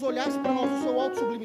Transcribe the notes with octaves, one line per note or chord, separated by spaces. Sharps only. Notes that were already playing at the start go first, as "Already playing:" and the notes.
D#4
C#4
C4
C#4
D#4
F#4
A#4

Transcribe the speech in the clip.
olhasse para nós do seu alto sublime